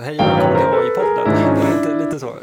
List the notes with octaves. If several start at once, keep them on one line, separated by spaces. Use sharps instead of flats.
A1 G2 D#3 F#3 F5 G5
B4 C#5
A#4 C5
A4 B4
G#4 A#4
G#1 G#2 F3 G#3 D4 E4
C#4 D#4
D4 E4